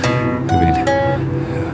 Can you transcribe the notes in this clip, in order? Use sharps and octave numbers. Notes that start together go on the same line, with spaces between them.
B2
F#5
C#4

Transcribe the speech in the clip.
hyvin